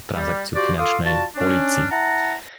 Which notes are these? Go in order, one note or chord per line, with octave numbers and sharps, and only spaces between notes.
G3
F3 F#4 G4 C5 D5
F4 A4 F5 C6 D6 D#6
F4 F#4 D5 A5
C#4 D4
E4 F#5 A5 A#5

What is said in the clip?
transakciu finančnej polícii.